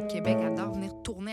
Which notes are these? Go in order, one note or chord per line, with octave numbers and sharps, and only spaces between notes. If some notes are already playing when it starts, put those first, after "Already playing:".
Already playing: G#3
A2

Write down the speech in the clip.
Québec, adorent venir tourner